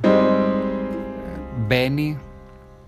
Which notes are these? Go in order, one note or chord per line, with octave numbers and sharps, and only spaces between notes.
G3 G#3 C4 D#4